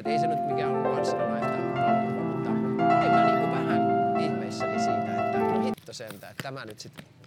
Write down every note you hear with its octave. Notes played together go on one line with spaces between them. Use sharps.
A3 F4
C3
F3
C3 G4
A3 G4
A4
C3 C5
F3 D5
C3 C5
D5
A3
C3 E5
F3
C3 F5
A3 E5
C3
E3
C3
A3
C3
E3 F5
C3 E5
F5
A3 E5
C3 E5
E3
C3
A2 F5
G3 F5
G3
A2 E5
A2
G3
G3 E5
A2 F5
A2 E5
G3 F5
G3 E5
G4
A2 A4
A3 G4